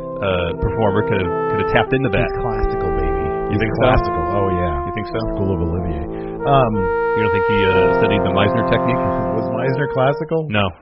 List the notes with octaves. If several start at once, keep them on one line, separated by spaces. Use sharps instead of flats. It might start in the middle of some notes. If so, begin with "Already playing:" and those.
Already playing: C3 E3 C5
A#4
A#4
A4
G4
A2 E3
F4
A2 E3 E4
F4
G4
A#4
A#4
C3 F3
C5
A#4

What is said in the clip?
uh performer, could have could have tapped into that. He's classical, baby. You He's think so? classical? Oh yeah. You think so? School of Olivier. Um, You don't think he uh studied the Meisner technique? was Meisner classical? No,